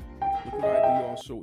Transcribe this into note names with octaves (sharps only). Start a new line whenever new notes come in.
G5
G#4
D#5
E5
G5